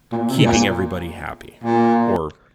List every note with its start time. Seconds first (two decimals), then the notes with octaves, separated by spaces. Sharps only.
0.12 A#2
0.30 C3
0.46 A#2
1.64 A#2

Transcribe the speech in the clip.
keeping Yes. everybody happy or